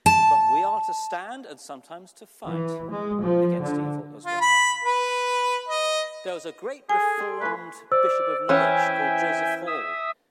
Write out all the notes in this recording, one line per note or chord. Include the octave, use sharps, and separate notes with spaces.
A5
E3
G#3
F3
D3
F4
B5
B4
D#5
G#4 A4 G#5
A4 G5 C6
E3 A3 B4
C5 D5 E6
E3 C#4 E5 G5 G#5
E5 D#6 E6